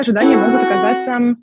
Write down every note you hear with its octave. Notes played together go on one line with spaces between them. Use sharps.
C4 E4 F#4 A4